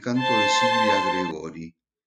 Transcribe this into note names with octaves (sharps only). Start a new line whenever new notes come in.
C5 A5 C6